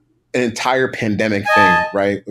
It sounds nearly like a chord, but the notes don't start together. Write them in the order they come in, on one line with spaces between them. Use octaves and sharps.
G#5 D#5 A5